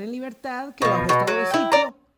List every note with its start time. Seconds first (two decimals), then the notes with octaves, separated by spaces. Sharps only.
0.82 B2 F3
1.09 B2
1.27 F#3
1.51 E4 G5
1.72 D5 A#5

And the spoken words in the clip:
en libertad que bajo estado de sitio,